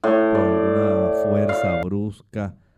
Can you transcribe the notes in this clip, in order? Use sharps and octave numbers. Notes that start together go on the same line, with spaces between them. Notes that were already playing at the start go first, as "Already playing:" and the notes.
A2
D5
F5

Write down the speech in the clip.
por alguna fuerza brusca,